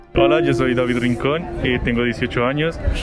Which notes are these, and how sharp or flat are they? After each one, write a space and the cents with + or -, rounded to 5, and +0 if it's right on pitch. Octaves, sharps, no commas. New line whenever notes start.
F4 -30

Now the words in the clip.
Hola, yo soy David Rincón, eh, tengo 18 años,